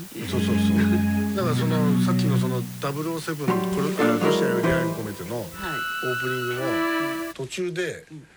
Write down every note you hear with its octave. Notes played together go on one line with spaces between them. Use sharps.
F#2 G#3 G#5
B2 F#3
F#3 G3 A#5 C6
A#3 D4 F4 A4
F#3 G#3 E4 A#4
E3 G3 E4 B4 C5
E6 F#6
E4 D5